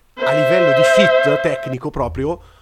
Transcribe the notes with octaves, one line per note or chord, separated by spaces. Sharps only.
C5 E5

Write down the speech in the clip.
a livello di fit tecnico proprio